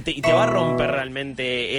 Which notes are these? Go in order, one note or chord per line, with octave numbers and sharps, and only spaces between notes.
B2 E3 E5 B5 C#6